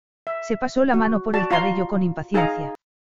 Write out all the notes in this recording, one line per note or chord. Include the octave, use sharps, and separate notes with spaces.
E5
F#4
F#4 D5 A5
F4 F5 A#5 C6
D#4 G#4 D#5 F5 A#5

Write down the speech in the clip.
Se pasó la mano por el cabello con impaciencia.